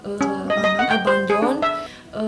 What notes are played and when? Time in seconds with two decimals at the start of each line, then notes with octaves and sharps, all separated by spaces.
0.21 C#4
0.50 D#5
0.64 D#5
0.79 F#5
0.91 G5
1.07 C5
1.30 G#4
1.42 D4
1.62 E5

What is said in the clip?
abandon, abandon